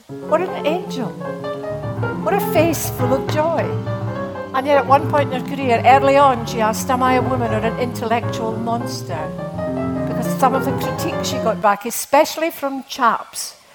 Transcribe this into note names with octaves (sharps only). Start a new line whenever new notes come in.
C#3
F#3
B4
C#3
C5
F#3 A4
F3 G#4
F3 A4
D3
B4
F3
C#5
C#3 C5
C#3 D5
C#3
D#5
D2
C2 D5
C2
A#4
F3
A4
F3
G#4
C3 A4
C#2
C#2
C#2
C2 G#4
F#3
C2
C2
C2 A4
C2
C2 D5
C2
C5
G2 C#5
G2 C5
G2
B4
G2
F#3 A#4
C2 A4
C2
A4
C2
E3
E3
G#2
G#2
D2 G#4
C#3
D2
D2
F#3
F#2
F#2
F#2
C3 A4
C#2 C5
C#2
C#5
C#2
E3 C5
G#2
G#2
G#2
C2 C#5
F#3
C2
A#2
C3 C5
C3
C#2
C#5
F3
D#3 D5
F2 D#5
C3
E5
F2
D3 D#5
F3 D#5
F3 D5
G2 A4
C3 A#4
E2 B4
D#3 C5
E2 C#5
F#2 D5
F#2 D#5
F3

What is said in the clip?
What an angel. What a face full of joy. And yet, at one point in her career, early on, she asked, Am I a woman or an intellectual monster? Because some of the critique she got back, especially from chaps,